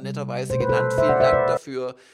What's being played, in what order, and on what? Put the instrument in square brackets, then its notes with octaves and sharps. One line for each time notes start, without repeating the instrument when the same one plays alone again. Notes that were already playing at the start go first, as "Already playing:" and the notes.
Already playing: [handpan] C3 G3
B2 A3 C5
B4
A4 C5
C5 E5
D5 F#5
C5 E5
B4 D5